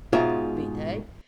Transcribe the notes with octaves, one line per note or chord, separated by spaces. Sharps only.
G#2 B2 F4 G#4 E5